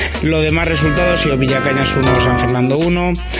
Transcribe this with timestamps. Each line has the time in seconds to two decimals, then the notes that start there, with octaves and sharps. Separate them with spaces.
0.73 G1 C#5 E5
1.50 C4
2.03 B2 F#4 D5 A5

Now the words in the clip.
Los demás resultados, sido Villacañas 1, San Fernando 1,